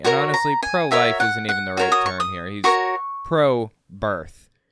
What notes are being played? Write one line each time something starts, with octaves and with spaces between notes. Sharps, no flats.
F#4 A#4 C#5 C#6
A#5
G#5
F#4 A#4 C#5 E5
F#5
F#5
F#4 A#4 C#5
D#6
C#6
D#6
F#4 A#4 C#5 C#6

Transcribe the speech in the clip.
And honestly, pro life isn't even the right term here. He's pro birth.